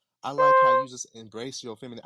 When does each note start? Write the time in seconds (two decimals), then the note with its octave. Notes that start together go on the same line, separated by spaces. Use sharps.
0.38 C5